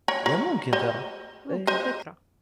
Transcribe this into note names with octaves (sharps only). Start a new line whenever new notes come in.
A#4 C#5
A#4 C#5
C5 D#5
C5 D#5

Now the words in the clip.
يا ممكن ترى. ممكن فكرة.